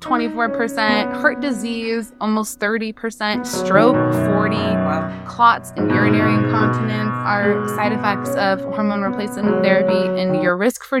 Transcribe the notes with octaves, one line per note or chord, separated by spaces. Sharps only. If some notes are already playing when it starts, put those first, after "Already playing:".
D#4
C#4
B3
B3
F#3
D#3
B2
F#2
F#2
G#2
B2
G#2
B2
B2
G#3
B3
C#4
B3
G#3
F#3
F#3
D#3